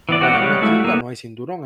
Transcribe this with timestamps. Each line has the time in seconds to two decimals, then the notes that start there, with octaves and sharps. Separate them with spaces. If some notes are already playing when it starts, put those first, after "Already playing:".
0.09 E3 B3 D5
0.20 C4 F#4 G4 F#5
0.35 G3 G#3 C#5 F5
0.62 A3 E4 F#4
0.84 A#3 B3